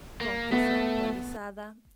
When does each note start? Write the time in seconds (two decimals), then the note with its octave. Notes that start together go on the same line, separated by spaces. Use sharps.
0.21 A#3
0.52 A3 B3